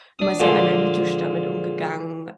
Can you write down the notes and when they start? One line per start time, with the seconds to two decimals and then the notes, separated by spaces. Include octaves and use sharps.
0.19 D4 D#6
0.40 A#2 D3 F3 G#3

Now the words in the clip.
immer sehr analytisch damit umgegangen.